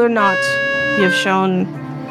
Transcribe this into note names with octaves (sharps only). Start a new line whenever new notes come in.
C#5
C5